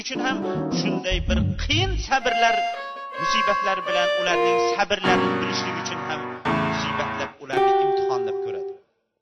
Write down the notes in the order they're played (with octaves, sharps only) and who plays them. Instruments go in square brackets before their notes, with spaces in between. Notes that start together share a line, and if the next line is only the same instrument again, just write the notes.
[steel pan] G#3 D4 F4 A4
G3 D#4 E4
F#4 A4 C#5
D#3 A#3 C#4 D#4
E3 F3 B3 C4
G3 B3 C#4 E4 F#4
[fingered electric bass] F1 D#2
F1 C#2 A3 A#3
G2 D3 F#3 G#3
D#1
G#2 C3
G#1
[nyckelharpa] F5
C#5
C5 C#5
D5
F4 A#4
[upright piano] G2 B2 F#3 G3 A#3 C#4
E2 A2 C#3 A3
[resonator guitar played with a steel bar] F#4 G4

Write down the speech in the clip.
uchun ham shunday bir qiyin sabrlar musibatlar bilan ularning sabrlarini bilishlik uchun ham musibatlab ularni imtihonlab ko'radi.